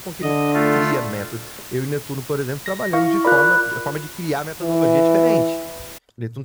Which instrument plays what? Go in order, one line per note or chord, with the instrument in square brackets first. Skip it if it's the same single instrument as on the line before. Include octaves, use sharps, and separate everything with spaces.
[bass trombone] D3 [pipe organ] D#5
[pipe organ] A3 F4
[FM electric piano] A#6
E4 F5 C#6
[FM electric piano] F4 A#4 D5 [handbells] B5 F#6
[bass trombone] E3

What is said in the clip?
com que ele cria método. Eu e Netuno, por exemplo, trabalhamos de forma de, forma de criar metodologia diferente. Netuno